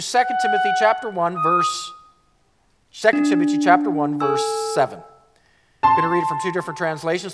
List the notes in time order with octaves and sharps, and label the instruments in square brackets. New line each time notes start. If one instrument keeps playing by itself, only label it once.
[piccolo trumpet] F#5
D#6
[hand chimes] D4
A4 G#5 E6
[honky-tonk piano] A5 C6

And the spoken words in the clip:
2 Timothy chapter 1, verse 2 Timothy chapter 1, verse 7. I'm going to read it from two different translations.